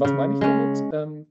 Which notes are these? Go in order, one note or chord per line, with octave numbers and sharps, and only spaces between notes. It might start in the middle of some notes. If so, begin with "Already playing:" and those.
C#3
G#3 C#4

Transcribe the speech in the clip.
was meine ich damit? Ähm,